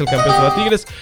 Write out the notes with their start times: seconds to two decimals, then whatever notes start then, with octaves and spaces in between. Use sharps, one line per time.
0.07 F#5
0.18 D#5
0.29 G4